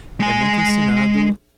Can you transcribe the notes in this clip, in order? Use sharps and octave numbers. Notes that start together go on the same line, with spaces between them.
G#3 G#5